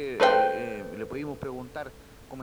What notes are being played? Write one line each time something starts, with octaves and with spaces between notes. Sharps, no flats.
A3 B4 C5 D5 G5